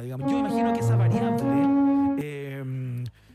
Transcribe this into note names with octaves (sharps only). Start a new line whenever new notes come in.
C#4
A#3
A#2
A#3
C#4